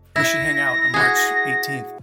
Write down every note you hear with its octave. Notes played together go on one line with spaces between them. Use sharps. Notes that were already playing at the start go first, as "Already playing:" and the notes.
E4 A#6
F#4 G#4